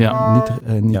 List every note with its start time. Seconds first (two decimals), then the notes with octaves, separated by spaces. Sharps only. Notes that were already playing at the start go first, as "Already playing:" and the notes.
0.09 A3